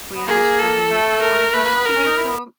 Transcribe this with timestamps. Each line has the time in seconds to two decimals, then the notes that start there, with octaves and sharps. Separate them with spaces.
0.15 B3
0.27 A#3 G#4
0.59 A4
0.90 A3
1.22 A#4
1.53 A3 B4
1.64 A#3
1.75 B3
1.85 A#4
1.96 C#4
2.06 D#4
2.17 E4